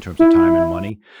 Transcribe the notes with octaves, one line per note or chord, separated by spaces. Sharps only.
E4